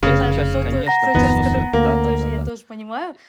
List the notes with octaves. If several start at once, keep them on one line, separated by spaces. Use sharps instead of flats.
F1 C#3
F#5 A#5 A#6
D1 F2 D#3 B3
D2 A#3